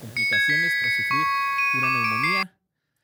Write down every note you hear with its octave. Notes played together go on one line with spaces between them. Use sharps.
C#7
G#6
B6
C#7
C#6
D#7
D6
D7
C7